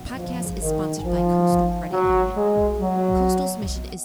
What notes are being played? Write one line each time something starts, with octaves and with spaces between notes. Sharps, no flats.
F3
D#3
F3
F#3
G#3
F#3